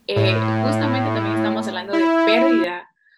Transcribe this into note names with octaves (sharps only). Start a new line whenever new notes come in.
A2
E4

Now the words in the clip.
Eh, justamente también estamos hablando de pérdida